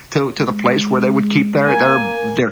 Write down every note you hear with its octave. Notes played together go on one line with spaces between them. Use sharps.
G#3
A#3 G#5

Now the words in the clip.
to, to the place where they would keep their, their, their